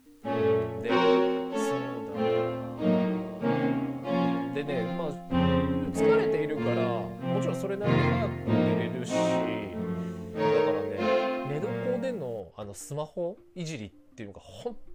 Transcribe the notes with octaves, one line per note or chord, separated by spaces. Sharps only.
A#2 A3 C#4
F3 C4 F#4 A#4 C#5
A3 C#4 A4 C#5
A#2 A3 C4 F4
A2 F#3 A#3 D#4
C3 D#3 A#3 C#4
F3 A#3 C#4 F4
F3 C4 F4
F2 C#3 F3 C4
D#3 A3 C#4
A#2 F#3 A#3 F4
C3 F3 C4
F2 C3 D#3 A#3 F4
A2 F3 A#3 D#4
A2 F3 C4 D#4 F#4
F#2 F3 A3
D#3 A3 D#4 A#4 C#5
A3 C4 F4 C5
A#2 F#3 A#3